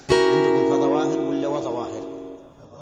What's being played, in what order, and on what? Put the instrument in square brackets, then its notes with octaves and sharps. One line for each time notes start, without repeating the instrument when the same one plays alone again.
[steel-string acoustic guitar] C#4 E4 F#4 G4 A#4